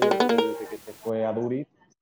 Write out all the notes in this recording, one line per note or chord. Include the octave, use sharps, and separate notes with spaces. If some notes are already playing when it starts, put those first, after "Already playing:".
G#3
G3
B3
A#3
A#4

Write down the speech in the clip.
Yo creo que desde que se fue a Duriz